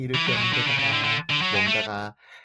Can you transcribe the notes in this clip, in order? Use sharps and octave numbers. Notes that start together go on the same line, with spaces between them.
E3
F#3
G#3
F#3
D3
C#3
C#3
D3
D3
D3
F#3
G#3
A3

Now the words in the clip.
이를 데 없는 데다가 뭔가가